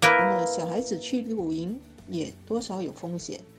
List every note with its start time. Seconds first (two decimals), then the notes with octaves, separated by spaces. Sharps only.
0.02 A#3 E4 A#4 B4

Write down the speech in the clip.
那么小孩子去露营也多少有风险，